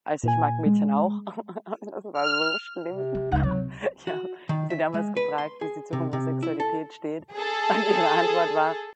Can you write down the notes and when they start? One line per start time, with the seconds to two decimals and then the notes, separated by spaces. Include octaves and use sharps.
0.23 A#2 G#5
0.66 G#3
2.13 F6
2.92 C3
3.15 F#3
3.31 D#1 C#2 D#4
3.43 C3 F#3
4.07 F#4
4.49 D#3
4.70 E5
4.94 G#3
5.17 B4
5.38 C6
5.61 G#4
5.93 C3
6.13 C3
6.43 E4
6.60 A4
7.33 G#4 A4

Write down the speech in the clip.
als ich mag Mädchen auch. das war so schlimm. Ich habe sie damals gefragt, wie sie zur Homosexualität steht. Und ihre Antwort war,